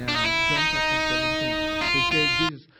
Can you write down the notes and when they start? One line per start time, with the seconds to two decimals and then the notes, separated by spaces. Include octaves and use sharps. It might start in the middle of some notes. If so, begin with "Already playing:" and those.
0.08 D4
0.16 D#4
0.24 E4
0.56 D#4
1.81 F4
2.12 F4